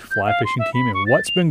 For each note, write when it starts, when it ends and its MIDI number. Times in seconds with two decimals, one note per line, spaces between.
0.11 0.21 91
0.27 0.44 77
0.45 0.55 84
0.59 0.73 76
0.74 0.92 83
0.94 1.04 85
1.07 1.25 93
1.27 1.39 101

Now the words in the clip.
Fly Fishing Team and what's been